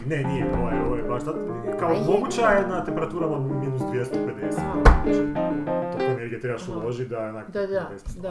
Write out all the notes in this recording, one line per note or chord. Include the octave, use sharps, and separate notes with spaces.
F2
D3 F3 C4 G4
F2
D3 F3 C4 G4
D3
G#3 D4
D3
G#3 D4
A#2
G#3 D#4 G4
A#2
G#3 D#4 G4
C2
C3 G3 A#3
C2
C3 G3 A#3
G#2
D#3 G#3 D#4
G#2
D#3 G#3 D#4
C3
D#3 G3
C3
D#3 G3
C3
D#3 G#3 D4
C3
D#3 G#3 D4
D#2
D3 G#3 D4
D#2
D3 G#3 D4
D3
F3 C4 D#4
D3
F3 C4 D#4
F3
C4 G4